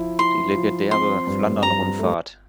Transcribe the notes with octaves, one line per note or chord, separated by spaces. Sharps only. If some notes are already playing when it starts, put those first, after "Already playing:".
Already playing: F3 E4
E4 C6
F3
C4 C6
G2
G2 A#5
A3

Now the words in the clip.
die legendäre Flandern-Rundfahrt.